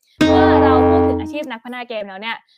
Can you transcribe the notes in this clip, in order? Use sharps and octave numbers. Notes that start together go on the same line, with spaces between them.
F2 D#4